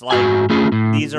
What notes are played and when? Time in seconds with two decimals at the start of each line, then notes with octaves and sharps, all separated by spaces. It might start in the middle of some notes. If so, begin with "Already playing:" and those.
0.11 G#2 F#4 G#5
0.50 A3 C#4 F4 G#4
0.72 A2